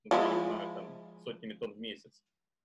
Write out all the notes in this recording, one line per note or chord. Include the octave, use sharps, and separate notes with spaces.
F3 G#3 E4